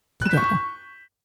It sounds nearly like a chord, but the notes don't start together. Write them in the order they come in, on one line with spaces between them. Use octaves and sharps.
F#6 E7 B6 G6 C#6